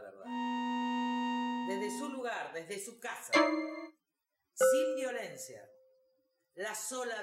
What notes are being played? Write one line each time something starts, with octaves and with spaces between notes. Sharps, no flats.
B3 A#5
D#4 E4 C#5 D5 C7
C5 E6